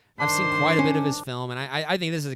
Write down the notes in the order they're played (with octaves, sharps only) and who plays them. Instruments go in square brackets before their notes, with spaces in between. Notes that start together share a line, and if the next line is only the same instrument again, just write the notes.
[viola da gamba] G2 D#3 C5 [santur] D4 [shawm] C6
[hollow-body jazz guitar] C#4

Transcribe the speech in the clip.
I've seen quite a bit of his film, and I, I think this is a